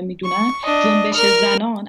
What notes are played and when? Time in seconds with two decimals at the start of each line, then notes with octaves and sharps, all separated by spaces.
0.25 C#6
0.65 D4 D#5
1.14 A#4 F6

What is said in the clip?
می‌دونن جنبش زنان